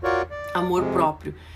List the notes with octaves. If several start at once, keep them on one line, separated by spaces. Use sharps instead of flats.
F4 F#4 A#4 C#5 D5 C#6
D5
F2 C3 G#3